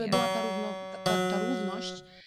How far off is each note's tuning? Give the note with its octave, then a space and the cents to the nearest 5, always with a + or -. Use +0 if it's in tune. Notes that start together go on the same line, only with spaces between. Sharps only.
F#3 +35
F#3 -15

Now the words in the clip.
żeby była ta, równo, ta, ta, ta równość